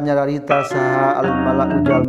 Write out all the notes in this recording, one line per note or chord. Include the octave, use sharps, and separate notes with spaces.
G4 D#5 E5
D4 F4 F#4
E2 F#3 C#4 D#4 F5 C#6
F2 E3 D4
C3 A3 C#4 E4 C#5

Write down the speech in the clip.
nyararita saha almala ujal